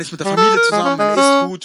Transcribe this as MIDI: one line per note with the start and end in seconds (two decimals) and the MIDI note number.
0.25 0.33 55
0.37 0.53 69
0.56 0.69 70
0.72 0.79 56
0.84 0.93 61
0.99 1.12 56
1.16 1.43 61